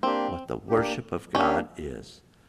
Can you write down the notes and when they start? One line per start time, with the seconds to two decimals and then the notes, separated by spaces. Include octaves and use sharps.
0.03 A#3 C4 D4 G4
0.69 A#3 D4 G4
1.35 A#3 C#4 D4 G4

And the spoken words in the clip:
what the worship of God is,